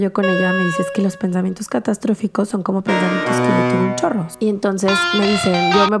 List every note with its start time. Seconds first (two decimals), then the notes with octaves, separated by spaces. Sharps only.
0.23 C#5
2.88 D3 A#3 D4 D#4 F4 A#4
3.25 B2
4.89 F4
5.22 E5 F5
5.54 G5
5.71 D#4 G4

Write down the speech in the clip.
yo con ella, me dice que los pensamientos catastróficos son como pensamientos que yo tengo en chorros. Y entonces me dicen, yo me